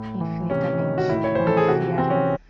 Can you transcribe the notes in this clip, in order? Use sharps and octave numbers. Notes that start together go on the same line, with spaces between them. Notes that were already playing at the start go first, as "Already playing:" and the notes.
Already playing: A2
E3
C3 C#4
D#3
F#4
A2 E4
C#5
E3 C5
A4
G#4
C3 F#4
E3 C4
C#4